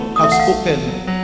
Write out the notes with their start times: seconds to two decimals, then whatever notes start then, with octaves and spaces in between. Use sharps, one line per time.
0.16 D#6
0.24 E5
0.32 F#5
0.40 F5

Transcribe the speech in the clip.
have spoken,